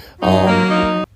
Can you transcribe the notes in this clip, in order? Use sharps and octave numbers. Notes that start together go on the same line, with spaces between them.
F#3 D#4
A#3
D#4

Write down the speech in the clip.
Um,